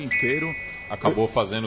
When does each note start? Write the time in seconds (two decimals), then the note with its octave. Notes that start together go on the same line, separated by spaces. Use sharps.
0.11 B6 C#7 D#7